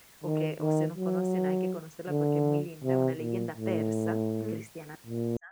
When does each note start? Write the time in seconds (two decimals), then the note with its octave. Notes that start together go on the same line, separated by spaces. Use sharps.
0.24 D#3
0.61 D#3
0.97 F#3
2.09 D3
2.84 C3
3.20 A#2
3.57 A2
5.07 A#2